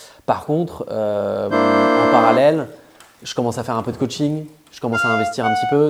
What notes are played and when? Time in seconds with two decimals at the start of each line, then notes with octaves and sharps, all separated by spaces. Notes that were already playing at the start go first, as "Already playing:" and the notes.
1.51 A#3 D4 E4 C5 G6
4.93 F5
5.42 F#5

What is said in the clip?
Par contre, euh, en parallèle, je commence à faire un peu de coaching, je commence à investir un petit peu,